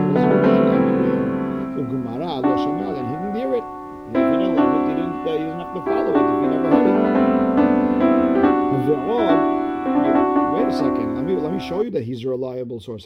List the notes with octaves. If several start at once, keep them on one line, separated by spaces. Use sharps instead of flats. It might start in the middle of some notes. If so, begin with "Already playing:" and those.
Already playing: D3 F#3
B3
A3
G3 B3
A3 C4
C4 E4
D4 F#4
C4 E4
D4 F#4
E4 G4
D4 F#4
C4 E4
E4
B3 D4
G3
A3
B3
A3 C4
B3 D4
C4 E4
G4
D4 F#4
E4
D4 F#4
C4
D4
E4
D4 F#4
D4 F#4
C4 E4
D4 F#4